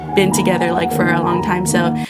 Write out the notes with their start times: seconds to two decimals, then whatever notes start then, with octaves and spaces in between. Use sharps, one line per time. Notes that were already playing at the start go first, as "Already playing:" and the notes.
Already playing: D#2 F#5
0.08 G#5
0.21 D#3 A#3
0.32 A#5
0.50 F#5
0.55 D#2 G#5
0.73 F#5
0.91 D#3 A#3 A#4
1.08 G#5
1.26 D#2 A#5
1.62 D#3 A#3
1.74 F#5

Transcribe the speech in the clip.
been together like for a long time. So